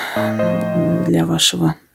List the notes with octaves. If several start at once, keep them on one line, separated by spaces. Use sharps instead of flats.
A2 D#5
F3 C5 D#5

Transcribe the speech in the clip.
для вашего